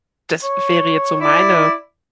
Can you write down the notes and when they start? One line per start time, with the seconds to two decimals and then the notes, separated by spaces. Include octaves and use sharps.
0.43 C#5
1.20 E4 D5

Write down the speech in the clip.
das wäre jetzt so meine